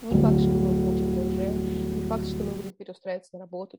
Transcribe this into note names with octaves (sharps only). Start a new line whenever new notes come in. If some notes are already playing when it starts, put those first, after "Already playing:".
D1 G1